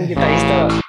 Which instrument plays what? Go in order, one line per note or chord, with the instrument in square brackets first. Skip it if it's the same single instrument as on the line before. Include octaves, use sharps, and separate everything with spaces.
[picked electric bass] A1 [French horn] C#3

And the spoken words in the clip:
um guitarrista